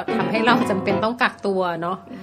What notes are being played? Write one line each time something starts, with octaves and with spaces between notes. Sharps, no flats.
G3 A3 A#3 C4 C#4 F#4
C#3 E3 G3 A#3 C4 C#4
A3 A#3 D4 E4
B2 E3 F3 A3 D4 G4
E2 G#2 F#3 C4 B4 C6
D#2 G#2 C3 E4 F4 A#5